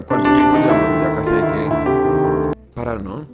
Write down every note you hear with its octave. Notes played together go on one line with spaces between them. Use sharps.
C3 D4
C3 D4
D4
D#3 D#4
D2 E4
D#3
D2
D#3 F4
D2 E4
D2 E4
C3 G4
D#3
D2